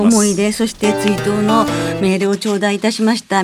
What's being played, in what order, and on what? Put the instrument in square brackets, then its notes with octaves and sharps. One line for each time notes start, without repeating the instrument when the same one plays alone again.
[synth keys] B2 G4 [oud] D4
[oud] D#3
[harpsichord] D4
[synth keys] A#2 E5 [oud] E3